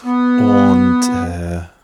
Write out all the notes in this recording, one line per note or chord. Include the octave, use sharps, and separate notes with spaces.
B3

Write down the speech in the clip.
und äh,